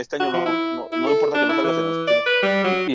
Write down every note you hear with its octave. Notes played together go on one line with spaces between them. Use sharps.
F#4
F3
E4
E4
A4
D4
E4
E3
D5
B4
G3
F#3